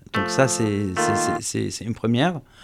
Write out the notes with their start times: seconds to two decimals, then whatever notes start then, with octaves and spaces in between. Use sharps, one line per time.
0.15 F3 A3
0.97 D#3 A3 A#3 F4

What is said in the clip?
Donc ça, c'est une première,